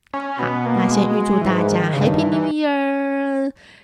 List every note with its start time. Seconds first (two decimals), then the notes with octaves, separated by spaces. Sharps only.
0.14 C#4
0.39 B2 B3
0.66 A#3
0.91 G#3
1.41 G#2 E3
1.67 D#3
1.93 G2 C#3
2.05 D#3
2.19 E3
2.32 E3